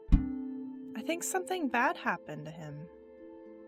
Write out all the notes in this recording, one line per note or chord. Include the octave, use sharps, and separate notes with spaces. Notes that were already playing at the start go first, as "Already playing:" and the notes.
C4 D4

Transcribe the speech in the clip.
I think something bad happened to him.